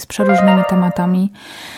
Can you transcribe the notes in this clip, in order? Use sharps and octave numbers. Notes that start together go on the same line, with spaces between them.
C5
F5
D#5
A#5
D5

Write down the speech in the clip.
z przeróżnymi tematami.